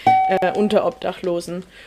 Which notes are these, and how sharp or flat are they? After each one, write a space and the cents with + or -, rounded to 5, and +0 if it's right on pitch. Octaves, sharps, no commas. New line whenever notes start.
F#5 +45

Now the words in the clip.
äh, unter Obdachlosen.